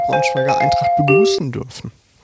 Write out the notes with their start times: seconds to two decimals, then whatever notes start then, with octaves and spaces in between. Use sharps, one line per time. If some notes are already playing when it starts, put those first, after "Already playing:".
Already playing: F5
0.13 C5 G#5
0.37 C5
0.49 G#5
0.60 F5
0.84 F5
1.08 G4